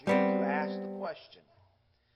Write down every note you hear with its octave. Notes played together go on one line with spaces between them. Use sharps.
G3 B3 C4